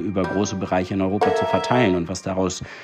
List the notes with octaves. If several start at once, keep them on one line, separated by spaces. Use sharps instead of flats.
G3
A#3 A4 E5 F#5 A#5 G#6